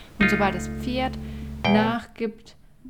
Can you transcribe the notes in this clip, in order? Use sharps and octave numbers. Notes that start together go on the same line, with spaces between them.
C#2 A3 D#4 F4
E2 B2 G5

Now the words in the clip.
Und sobald das Pferd nachgibt,